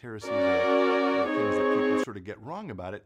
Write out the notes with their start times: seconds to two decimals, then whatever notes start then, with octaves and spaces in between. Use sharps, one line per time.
0.25 C#4 F#4 A#4 D5
1.29 C4 D#4 G#4 C#5